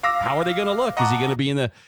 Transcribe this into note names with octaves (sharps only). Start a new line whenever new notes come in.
F5 D6 E6 A#6
D#5 F#5 A5 A#5 C#6 D6